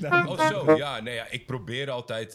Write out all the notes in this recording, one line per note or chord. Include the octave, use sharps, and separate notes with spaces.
F4
D#4
D#3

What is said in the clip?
naar een Oh, zo. Ja, nee, ja, ik probeer altijd.